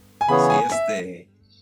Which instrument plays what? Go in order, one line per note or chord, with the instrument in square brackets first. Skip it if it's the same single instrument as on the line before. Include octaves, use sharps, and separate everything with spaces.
[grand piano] G#5
[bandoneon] C#3 E3 B3 G#4 C#5 [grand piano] B5
[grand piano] G#5
E5